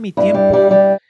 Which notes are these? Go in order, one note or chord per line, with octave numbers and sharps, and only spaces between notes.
G2 E4
G3
G3
G3